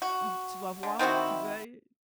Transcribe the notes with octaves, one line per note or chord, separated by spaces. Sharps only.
F#4
D3
D#3 C4 E4 F#4